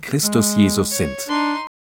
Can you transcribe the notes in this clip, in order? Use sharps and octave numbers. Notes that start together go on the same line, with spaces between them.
G#3
C#5
D4 D#4 C6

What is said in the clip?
Christus Jesus sind.